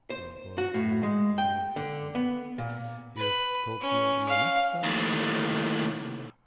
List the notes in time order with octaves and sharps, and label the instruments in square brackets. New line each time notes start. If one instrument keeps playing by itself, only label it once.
[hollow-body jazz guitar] C5
F#4
A2
G#3
G5
D3
B3
A#2
[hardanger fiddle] B4
C#4
F5
[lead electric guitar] D#2 A2